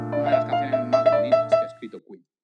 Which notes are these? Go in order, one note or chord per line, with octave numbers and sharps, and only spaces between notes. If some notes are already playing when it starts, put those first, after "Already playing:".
Already playing: A#2 A3 D4
D5
F5
E5
F5
E5
E5
E5
D5
E5
E5